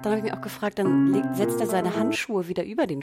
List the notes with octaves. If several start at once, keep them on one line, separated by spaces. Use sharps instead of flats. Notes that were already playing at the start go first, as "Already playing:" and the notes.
Already playing: C3 C4
C#3 C#4
C3 C4
A#2 A#3
A3
G#3
A2 A3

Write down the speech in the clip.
Dann habe ich mir auch gefragt, dann legt, setzt er seine Handschuhe wieder über den